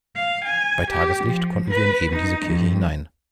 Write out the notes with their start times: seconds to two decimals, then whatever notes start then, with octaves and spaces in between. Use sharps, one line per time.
0.15 F5
0.45 G#5
0.91 G4
1.25 F3
1.69 B4
2.13 D#4
2.46 F2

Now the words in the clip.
Bei Tageslicht konnten wir in eben diese Kirche hinein,